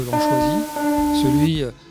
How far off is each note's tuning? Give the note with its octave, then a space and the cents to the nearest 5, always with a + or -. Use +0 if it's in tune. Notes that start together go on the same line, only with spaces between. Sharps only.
D4 +40
D4 +5